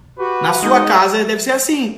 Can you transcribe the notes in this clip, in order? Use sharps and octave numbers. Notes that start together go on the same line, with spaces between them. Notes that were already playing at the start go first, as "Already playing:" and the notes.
F#4 G4 B4
G#3 D#4 D#5